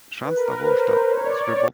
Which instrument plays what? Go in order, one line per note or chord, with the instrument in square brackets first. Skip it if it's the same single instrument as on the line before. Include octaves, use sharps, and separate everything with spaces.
[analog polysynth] B4
A#4
B4
C5
C#5
D5
C#5